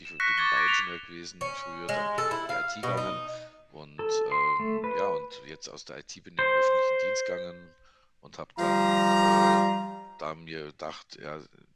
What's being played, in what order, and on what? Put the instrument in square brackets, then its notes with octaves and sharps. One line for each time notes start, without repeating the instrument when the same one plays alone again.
[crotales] E7
C#6 F#6 A#6 B6 C#7
C#6 D6 G#6 A6 G7
D6 G#6 A#6 C#7 D7
B6 F7
[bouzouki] C#4
G#3
A4
E4
F5
B2
D#4
[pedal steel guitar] A4
C6
A3
B4
C5
[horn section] F3 G3 A#5